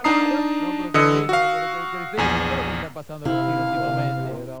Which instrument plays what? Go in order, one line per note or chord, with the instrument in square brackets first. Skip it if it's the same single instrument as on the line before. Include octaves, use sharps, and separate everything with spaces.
[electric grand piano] D4 D#4 A5 A#5 D#6 C7
D3 E3 D#5 D#6 E6 C#7
F#4 F5
A#1 E2 G#5
[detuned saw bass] C3 [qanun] E4 [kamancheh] F5